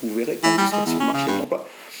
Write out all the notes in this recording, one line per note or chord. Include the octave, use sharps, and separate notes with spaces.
E3
G3
G#3
E2
C#4
C#3
G2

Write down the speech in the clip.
Vous verrez quand vous serez sur le marché de l'emploi.